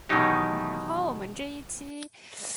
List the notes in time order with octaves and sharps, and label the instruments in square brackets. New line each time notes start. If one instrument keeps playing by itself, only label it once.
[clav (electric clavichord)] B2 D#3 E3 F#3 D#4 G4